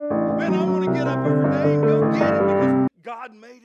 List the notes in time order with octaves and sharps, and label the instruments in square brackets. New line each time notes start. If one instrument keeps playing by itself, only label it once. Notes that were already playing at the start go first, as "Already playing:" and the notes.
Already playing: [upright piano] D4
A1
A1
F#3
F#3
C2
C4
D3
G2
D3
A3
A1
G2
G3
C3